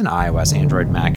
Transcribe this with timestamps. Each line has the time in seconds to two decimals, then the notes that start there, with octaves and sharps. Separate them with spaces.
0.19 G#1
0.31 F2 B2 D#3
0.49 D3 G#3 D4
0.67 F1 B2 D#3 B3
0.86 F1 F#2 A2 C3
0.99 G1 D3 F3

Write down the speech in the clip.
an iOS, Android, Mac,